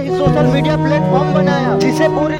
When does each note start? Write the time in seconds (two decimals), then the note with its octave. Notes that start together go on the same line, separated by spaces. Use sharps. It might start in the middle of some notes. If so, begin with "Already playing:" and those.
Already playing: E3
0.08 F#4
0.26 D#3 B3
0.42 D#4
0.60 D#4
0.77 D#4
0.94 F#3
1.11 F#4
1.28 F#3
1.45 B3
1.62 G3
1.79 D#4
1.96 F#4
2.13 D#4